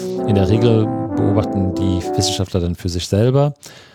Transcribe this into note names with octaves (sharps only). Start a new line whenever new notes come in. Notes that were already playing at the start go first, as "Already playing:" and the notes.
Already playing: B2 F#3
A3 C4
B3 D4
C4 E4
A2 E3 G3 B3 D4
A3 C4
C4 E4
D4 F#4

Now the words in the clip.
In der Regel beobachten die Wissenschaftler dann für sich selber.